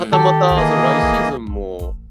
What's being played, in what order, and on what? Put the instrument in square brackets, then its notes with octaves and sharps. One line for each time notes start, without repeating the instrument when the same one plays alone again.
[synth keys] D#3 [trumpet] G4 [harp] A4
[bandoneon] E3 A#3 D#5 [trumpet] G#4